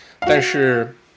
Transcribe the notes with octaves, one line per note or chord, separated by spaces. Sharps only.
F#4 F5